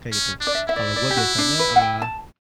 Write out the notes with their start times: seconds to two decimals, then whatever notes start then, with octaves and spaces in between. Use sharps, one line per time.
0.12 C#4
0.41 D4
0.47 D5
0.55 E5
0.68 E4 E5
0.76 D5
0.96 D5
1.10 G4
1.17 F#4
1.38 D4
1.59 B4
1.76 F#5
1.82 G5
2.02 A5